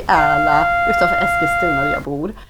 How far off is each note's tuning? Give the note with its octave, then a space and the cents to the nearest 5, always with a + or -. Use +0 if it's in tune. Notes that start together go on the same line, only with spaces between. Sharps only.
F5 -10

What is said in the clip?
i Äla utanför Eskilstuna där jag bor.